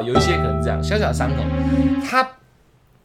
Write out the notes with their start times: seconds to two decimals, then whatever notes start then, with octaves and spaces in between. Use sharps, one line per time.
0.15 D#2 G4 E5
1.15 C4 C#4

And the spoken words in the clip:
有一些可能这样，小小的伤口，他